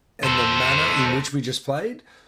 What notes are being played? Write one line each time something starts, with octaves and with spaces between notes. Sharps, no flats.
A4 C5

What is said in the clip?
and the manner in which we just played